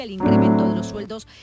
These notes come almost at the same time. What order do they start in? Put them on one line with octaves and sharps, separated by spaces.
F#3 D4 A2 C4